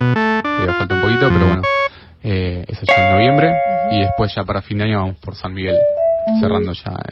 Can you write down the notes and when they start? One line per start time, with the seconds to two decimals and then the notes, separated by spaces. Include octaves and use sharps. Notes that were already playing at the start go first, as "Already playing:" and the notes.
0.01 B2
0.16 A3
0.44 D4
0.68 F4
0.90 F#4
1.30 F2
1.63 C#5
2.89 C#5 F5
5.68 D5
5.97 E5
6.27 A3
6.42 G#4